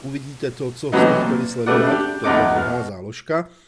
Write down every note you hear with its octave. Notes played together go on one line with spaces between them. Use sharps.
A2 C3 E3 F#3 B3 D#4
A#2
C#3 G3 A3 A4 D5 F#5
D4 G4
B1 E2 A3 D#4 F#5 D6
B2 F6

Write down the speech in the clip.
uvidíte to, co jste chtěli sledovat, to je ta druhá záložka,